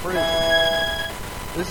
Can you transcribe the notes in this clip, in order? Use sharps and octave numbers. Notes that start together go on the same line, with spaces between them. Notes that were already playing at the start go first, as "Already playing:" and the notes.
E3 G#6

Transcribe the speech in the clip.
prison. This